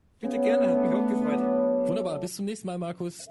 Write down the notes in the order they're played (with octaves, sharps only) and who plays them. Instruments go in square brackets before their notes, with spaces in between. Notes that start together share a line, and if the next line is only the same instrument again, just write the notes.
[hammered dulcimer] C#3 [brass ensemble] B3
[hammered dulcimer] A3 D4 A4
F#3 A4 D5